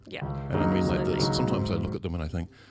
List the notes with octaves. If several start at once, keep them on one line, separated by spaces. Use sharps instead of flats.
C#2
C#3 F#3 A#3 D#4
C#2
C#3 F#3 A#3 D#4
G#2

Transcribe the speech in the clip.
Yeah, And I mean, like this. Sometimes I look at them and I think,